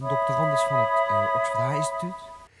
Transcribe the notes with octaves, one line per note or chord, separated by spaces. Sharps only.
C#5 E5 B5 D#6